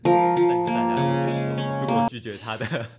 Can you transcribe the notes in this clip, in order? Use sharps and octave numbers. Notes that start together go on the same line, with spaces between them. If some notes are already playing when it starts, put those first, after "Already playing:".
F3 A#4
F3
A#3
C#3
G#3
C#4
A#3